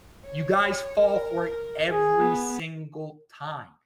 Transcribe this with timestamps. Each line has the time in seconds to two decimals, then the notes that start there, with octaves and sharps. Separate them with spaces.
0.24 C#5
1.00 A#4
1.88 G#4
2.19 B3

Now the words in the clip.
You guys fall for it every single time.